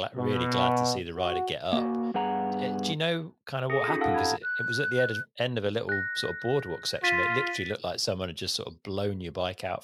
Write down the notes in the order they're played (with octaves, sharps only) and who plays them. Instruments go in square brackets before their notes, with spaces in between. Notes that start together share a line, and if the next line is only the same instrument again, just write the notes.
[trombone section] B2
F#4
[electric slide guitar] A#3 F#4
G2 B3 G#4 F#5 A#5
[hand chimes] G#4 A4 D#6 A#6 C#7
C#4 D#4 F4 G4
A4 F5 F#5 A5 E6
A#5 B5 G#6
[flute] F#6
[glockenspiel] F#6 A#6
[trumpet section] F4 [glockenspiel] A6 B6 D#7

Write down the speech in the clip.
really glad to see the rider get up. Uh, do you know kind of what happened? Because it, it was at the end of, end of a little sort of boardwalk section, but it literally looked like someone had just sort of blown your bike out